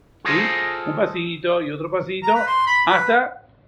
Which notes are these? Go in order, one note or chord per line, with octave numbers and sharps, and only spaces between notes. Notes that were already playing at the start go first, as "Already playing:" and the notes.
F4 G#4 A4 C5 D#5
A#5
B4
C6
B5
B4